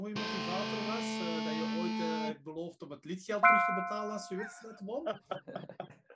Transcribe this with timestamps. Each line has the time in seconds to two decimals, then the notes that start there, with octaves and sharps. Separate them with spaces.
0.17 A3 C5
3.43 F5 C6 E6 F#6 C7 D7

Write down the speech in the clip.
goede motivator was. Dat je ooit hebt beloofd om het lidgeld terug te betalen als je wedstrijd won.